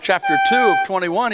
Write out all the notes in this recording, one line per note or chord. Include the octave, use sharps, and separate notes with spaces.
G5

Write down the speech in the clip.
chapter 2 of 21.